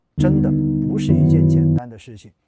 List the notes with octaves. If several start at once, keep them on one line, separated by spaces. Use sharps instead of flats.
D#2 D3 G3 B3 D#4
F#2 D#3 F#3 B3 E4